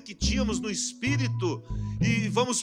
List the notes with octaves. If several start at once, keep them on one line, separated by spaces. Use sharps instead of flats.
C2 C3 F#3 G#3
B3
A#2
G#1
B2 E3 G3 G#3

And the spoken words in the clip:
que tínhamos no espírito e vamos